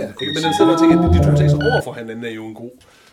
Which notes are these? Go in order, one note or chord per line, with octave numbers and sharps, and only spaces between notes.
A#6
G#5
E4
F3
E2
D3
F#6